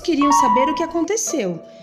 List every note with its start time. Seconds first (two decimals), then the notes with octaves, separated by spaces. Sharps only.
0.22 C#6
0.30 A#5
0.39 B5